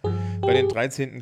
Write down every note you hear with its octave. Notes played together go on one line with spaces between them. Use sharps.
G2 F3 G#4
G4
G#4